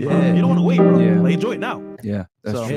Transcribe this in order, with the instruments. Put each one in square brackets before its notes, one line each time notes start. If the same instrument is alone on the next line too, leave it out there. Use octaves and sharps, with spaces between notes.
[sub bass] F3 [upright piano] G3 D#4 G4
[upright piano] G3 D#4 G4